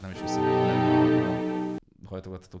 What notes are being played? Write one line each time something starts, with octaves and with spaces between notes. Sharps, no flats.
B2 F#3 D#4 G4 A4